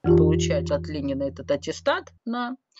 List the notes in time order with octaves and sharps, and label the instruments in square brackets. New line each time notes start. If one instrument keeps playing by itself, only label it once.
[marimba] F2 E3 F4 G4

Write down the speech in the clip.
получать от Ленина этот аттестат на